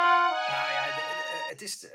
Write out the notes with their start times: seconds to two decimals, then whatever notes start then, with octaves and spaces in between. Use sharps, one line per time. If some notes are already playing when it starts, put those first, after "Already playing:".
Already playing: F4 F#5
0.30 D#4 G#5
0.76 A#5